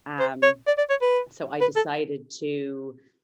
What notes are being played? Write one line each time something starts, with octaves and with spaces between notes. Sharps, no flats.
C5
C#5
D5
D5
C#5
B4
B4
A4